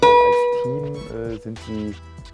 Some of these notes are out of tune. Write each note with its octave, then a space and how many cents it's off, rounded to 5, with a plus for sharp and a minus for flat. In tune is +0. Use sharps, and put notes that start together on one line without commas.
B4 -30